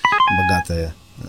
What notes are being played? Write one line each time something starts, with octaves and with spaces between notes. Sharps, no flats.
B5
G#4
C6
G#5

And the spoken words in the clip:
богатая